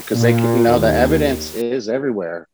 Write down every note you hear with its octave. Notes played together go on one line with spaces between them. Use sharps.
A#2
D#2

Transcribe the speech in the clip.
Because they, can, you know, the evidence is everywhere.